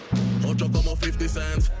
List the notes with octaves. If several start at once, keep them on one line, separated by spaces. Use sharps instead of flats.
A#2 F#3 G#3 B3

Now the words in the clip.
Ocho como 50 cents.